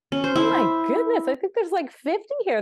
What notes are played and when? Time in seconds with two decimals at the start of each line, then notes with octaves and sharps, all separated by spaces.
0.12 C#4
0.24 C5
0.36 E4